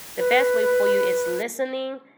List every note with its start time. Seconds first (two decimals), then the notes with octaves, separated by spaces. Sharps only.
0.18 B4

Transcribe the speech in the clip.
The best way for you is listening